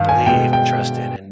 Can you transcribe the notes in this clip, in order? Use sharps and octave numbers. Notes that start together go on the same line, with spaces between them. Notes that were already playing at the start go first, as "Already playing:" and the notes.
Already playing: G2 D#3 F5
G#5
B2 G#3 G5
G5